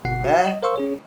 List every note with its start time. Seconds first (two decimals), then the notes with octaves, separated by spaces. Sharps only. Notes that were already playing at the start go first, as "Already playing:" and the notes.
0.05 G1 B2 F#5 C7
0.24 F#4
0.45 D#5
0.63 A#4 C5 F5 C6 C#6 E6
0.76 C#4 G#4 C#5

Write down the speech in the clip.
né,